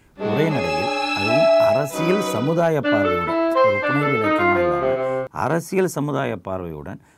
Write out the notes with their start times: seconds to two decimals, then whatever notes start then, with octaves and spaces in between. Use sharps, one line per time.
0.18 G2 G3 G#3 D4 F#4
0.50 D4 G#4 C#5 G#5 E6
1.27 E5
1.93 F#3 C#4 D#4 B4
2.84 D4
3.05 A4
3.28 E4
3.56 C5
3.83 D4
4.02 A4
4.24 D#4
4.39 F4
4.55 F3
4.82 C3
4.96 C3